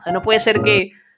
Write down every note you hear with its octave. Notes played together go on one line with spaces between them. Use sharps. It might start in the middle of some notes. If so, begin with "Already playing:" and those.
F5
F5
A#2 G#3 C#4 D#6
F6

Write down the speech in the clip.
sea, no puede ser que